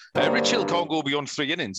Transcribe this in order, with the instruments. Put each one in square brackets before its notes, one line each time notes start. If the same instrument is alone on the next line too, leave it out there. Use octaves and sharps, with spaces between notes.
[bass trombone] G2 [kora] D3 F#3 C4 [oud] D#3 A#3 C5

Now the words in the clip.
Uh, Rich Hill can't go beyond three innings.